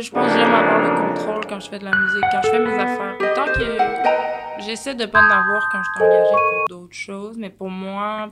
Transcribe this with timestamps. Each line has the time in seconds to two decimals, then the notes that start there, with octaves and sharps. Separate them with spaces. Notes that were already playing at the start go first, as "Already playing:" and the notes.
0.14 A1 F2 C#3 G3 A#3 D4
1.93 F#6
2.23 F#5
2.44 A4
2.66 B3
3.20 G4 D#5
3.47 C5
3.60 A#4
3.79 E4 F#5
4.04 B4 D#5 G5 A#5
5.15 A5 C6 D#6 G6 G#6
6.00 A4 A#4 C5 D#5 G#5
6.34 C#6 D#7